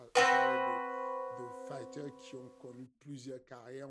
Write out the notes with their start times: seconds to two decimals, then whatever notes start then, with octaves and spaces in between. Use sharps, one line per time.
0.15 C4 F#4 B4